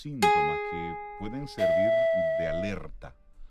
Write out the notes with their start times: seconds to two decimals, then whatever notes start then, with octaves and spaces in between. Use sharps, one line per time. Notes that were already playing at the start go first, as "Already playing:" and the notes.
0.22 G#4
1.59 E5